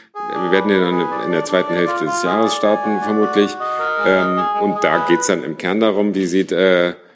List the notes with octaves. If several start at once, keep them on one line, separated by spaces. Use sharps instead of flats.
G#4
D4
B4
B4
G#4
D5
D4
D4
D5
F4
F4
G#4
D5
G#5
F#4
D5
F#4
F#4
D#5
A#4
G#3
D#5
G#4
G#3
G#4
B4